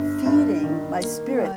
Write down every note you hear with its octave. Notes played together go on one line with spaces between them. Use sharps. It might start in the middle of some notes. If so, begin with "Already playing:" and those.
Already playing: G1
G2
D#3
A#3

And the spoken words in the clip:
feeding my spirit, Mm-hmm.